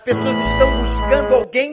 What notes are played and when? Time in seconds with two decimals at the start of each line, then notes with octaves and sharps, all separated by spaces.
0.11 E2 A2 B5
0.45 A1
1.00 G#3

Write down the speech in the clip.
pessoas estão buscando alguém